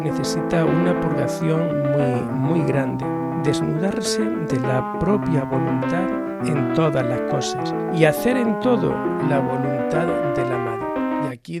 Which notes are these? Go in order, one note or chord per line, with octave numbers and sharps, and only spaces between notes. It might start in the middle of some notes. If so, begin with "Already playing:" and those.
Already playing: E3
C4
A3
E3
E3
C4
A3
E3
D4
G3
G3
D4
D4
D4
B3
A#2
C3
E3
G3
C3
C3
E3
C3
E3
E4
E4
A3
A3
A3
E4
A3
C4
G#3
G#3
G#3
C3
C3
C3
E3
C3
C4
E4
G3
G3
B2
E4
E4
E4
D4
A3
F#4
F#4
E3
A3
F#4
D4
G#3
G#3
G#3
C3
C4
G#3
F3
C3
B3
B3
D4
B3
F4
D4
F4
F4
G4
G4
D#4
C4
D#4